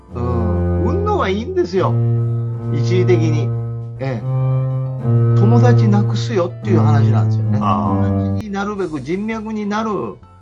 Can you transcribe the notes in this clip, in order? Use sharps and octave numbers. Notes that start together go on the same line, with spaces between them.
F2
A#2
A#2
C3
A#2
A2
G#2
G2